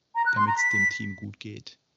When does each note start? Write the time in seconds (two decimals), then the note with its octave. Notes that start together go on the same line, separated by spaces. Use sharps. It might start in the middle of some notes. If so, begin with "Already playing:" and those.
0.15 A#5
0.26 F#6
0.36 C6
0.47 A#5
0.58 B6